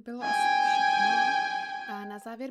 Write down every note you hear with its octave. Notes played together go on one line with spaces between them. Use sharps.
G5 G#5